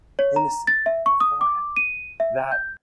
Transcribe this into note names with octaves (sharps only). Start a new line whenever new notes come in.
C#5
A#5
A6
E5
C#6
D#6
D6
D#7
E5
G6